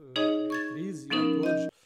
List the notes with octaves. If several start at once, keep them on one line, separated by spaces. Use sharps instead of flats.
D#4 G#4 C#5 D#5
C#6 G#6 A6
F3 B3 C#4 D#4 A#4
D#5 G6